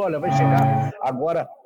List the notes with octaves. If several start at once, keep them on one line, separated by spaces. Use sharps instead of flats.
A2 C#3 G5